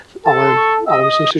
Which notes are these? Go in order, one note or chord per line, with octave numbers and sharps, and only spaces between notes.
A4 A5
C6
C#6
D#5 E6
D#6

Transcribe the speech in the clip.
ale, ale myslím si,